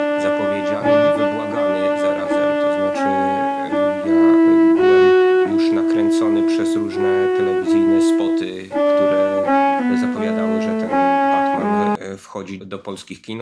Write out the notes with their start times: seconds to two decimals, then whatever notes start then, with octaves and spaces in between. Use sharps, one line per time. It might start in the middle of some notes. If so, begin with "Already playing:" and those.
Already playing: D4
0.83 D4
1.17 D4
1.54 D4
2.26 D4
2.97 C#4
3.69 D4
4.06 E4
4.77 F#4
5.49 E4
6.93 F#4
7.64 E4
8.72 D4
9.45 C#4
9.81 B3
10.17 A3
10.89 C#4
11.60 G#3